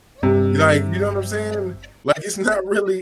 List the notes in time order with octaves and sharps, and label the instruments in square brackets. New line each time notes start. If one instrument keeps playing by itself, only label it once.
[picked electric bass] G2 [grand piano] C3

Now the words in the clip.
like you know what I'm saying? Like it's not really.